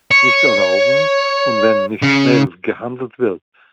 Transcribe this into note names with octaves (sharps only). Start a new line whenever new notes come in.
C#5
C#3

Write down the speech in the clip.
nicht erlauben. Und wenn nicht schnell gehandelt wird